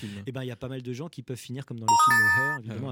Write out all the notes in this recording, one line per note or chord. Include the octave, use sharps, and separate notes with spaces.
A#5
D#6
A6